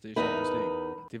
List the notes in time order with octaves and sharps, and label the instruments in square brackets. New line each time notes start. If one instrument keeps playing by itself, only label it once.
[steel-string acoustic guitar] E2 D#4 A#4 B4